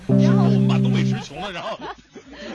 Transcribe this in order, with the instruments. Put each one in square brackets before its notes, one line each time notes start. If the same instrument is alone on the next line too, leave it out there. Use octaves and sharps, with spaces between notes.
[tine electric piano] C3 G3